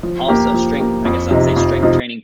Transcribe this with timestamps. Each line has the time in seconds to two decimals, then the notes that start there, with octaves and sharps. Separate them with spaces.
0.03 F3
0.28 A#3 G4
0.54 F3
0.79 A#3 G4
1.05 F2
1.31 C3 F3 D#4
1.57 F2
1.82 C3 F3 D#4